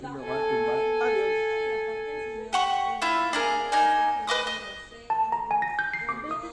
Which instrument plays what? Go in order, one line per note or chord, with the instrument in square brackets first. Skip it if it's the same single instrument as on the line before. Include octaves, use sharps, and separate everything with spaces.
[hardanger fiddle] A4 G#5
[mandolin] G4 F#5 C#6
E4 F4 E5
D4 G#4 A#4
A#3 D#4 G#5
B4 D#5 D6 D#6
D#5
[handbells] A5
A#5
G#5
A#6
G6
C7
D6
D#6